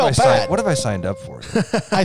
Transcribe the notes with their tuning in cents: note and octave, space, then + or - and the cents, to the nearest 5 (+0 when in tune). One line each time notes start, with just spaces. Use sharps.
C5 +30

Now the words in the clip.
felt signed- bad. what have I signed up for? I